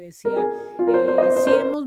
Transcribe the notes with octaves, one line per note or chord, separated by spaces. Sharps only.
A#4
G#4
F4
A#4
C5
C5
D#5
C5
C5
C5
A#4